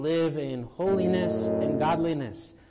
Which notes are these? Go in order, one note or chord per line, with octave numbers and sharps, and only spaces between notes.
F#2 A2 D#5